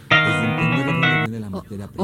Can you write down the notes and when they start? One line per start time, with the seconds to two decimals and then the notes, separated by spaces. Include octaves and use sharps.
0.11 D#3 D#5 F5
0.27 B3
0.43 D#3
0.58 E3
0.72 C#4
0.88 E3
1.03 D#3 E5 F#5